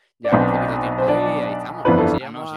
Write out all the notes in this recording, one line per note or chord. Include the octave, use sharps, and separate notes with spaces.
D5
B1 B2 B3 C4 D4 C5
C5
D4 D5
G1 F2 E3 B3 D4 B4
A4